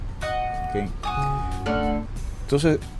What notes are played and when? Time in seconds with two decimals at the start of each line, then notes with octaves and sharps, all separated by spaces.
0.22 F#4 D#5 F#5
1.03 B1 F#4 G#5 D#6
1.17 C#3
1.41 F#2
1.66 D3 A3 D5 F#5 F6